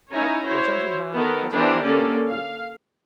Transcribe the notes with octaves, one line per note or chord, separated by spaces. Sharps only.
C#4 D#4 E4 C#5 G#5 A#5
E4 F#4 C5 C#5
D#3 B3 A4 A#4
E3 B3 D4 G4 A#4 C5
D3 A#3 C#4 A4 D5
F5